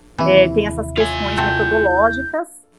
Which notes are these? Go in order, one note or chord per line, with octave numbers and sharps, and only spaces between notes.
D#2 C3 E3 E4
F4 C#5 G#5
A3 C4 F#4 G6